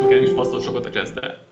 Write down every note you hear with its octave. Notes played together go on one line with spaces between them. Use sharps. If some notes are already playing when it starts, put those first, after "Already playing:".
Already playing: G4
F3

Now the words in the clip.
oké, nem is passzolt sokat a Jets, de